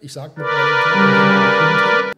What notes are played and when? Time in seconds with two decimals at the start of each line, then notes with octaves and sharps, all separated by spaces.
0.38 A#4 B4 D5
0.93 C#3 G3